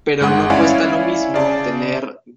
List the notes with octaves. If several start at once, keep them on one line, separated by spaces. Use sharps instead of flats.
G1 G#3 F#5
C#4 E4 C#5 D5 F5 G#5
C#3 D5 A5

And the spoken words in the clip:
Pero no cuesta lo mismo obtener